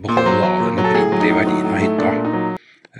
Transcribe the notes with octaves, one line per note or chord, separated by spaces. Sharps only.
A#2
C5
F#3
F#3
A#2
F#3
A4
A2 G#4
F#3
D#4
A2
F#3
A2
A3
A#2 D4
A#2
D#4
F#3